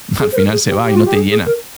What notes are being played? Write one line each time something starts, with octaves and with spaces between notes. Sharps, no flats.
G#4
C5
A#4
G#4
G4
G4
F4
G4
G#4
G#4
A#4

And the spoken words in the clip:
al final se va y no te llena.